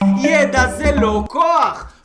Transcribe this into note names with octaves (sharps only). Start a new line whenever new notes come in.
G3
D5
D#2
C#2
G#3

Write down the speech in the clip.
ידע זה לא כוח.